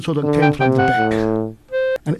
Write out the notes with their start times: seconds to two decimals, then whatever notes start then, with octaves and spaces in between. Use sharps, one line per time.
0.24 D3
0.42 G5
0.60 C3 G5
0.79 F#5
0.97 A2
1.71 C5